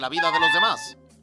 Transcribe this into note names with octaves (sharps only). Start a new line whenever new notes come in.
G#5
C6
A#5
A5